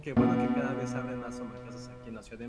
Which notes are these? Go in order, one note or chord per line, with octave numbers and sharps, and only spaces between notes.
B2 A#3 B3 C#4